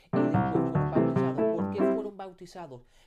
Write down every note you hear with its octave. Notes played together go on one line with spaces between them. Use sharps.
C3 A3 D4
C2
C3 E3
D2
C3 E3 A3 C4
C3
A3 E4 A4
G2
G3 C4 E4 G4